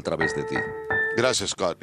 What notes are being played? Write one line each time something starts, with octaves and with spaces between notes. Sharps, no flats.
A4 A#6
A#6
A6